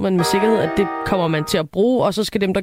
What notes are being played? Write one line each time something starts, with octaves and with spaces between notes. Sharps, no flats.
G4 A#4 C#5 D#5 F#5 G#6
E4 E5
G5 A#6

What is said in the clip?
man med sikkerhed, at det kommer man til at bruge, og så skal dem, der